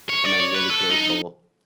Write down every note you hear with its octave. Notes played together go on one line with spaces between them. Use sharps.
C#5
D5
C#5
B4
A4
D#4